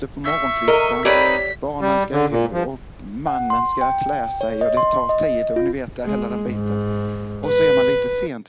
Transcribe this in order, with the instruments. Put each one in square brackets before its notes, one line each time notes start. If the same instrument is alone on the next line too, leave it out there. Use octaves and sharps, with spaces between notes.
[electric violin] E5 C#6
[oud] A#4 [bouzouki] D#5
[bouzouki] C4 D#4 B4 [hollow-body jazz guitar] G4 C#5 D5 [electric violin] B6
[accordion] G3
D3
A#2
F3
[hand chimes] F#5
C6
G5
C#5
D#5
C6
D#5
F4
[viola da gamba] G#3
G#2
B4